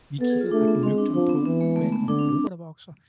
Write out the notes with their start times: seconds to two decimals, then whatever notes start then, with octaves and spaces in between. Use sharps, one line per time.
0.20 B3 A4
0.30 G#4
0.41 F4
0.51 A3 D4
0.68 B3
0.83 G#3 C4
0.98 D4
1.14 F3 D4
1.29 B3
1.45 E3 B3
1.61 G#3
1.76 A3
1.93 B3
2.08 D3 D4
2.19 C4
2.29 D4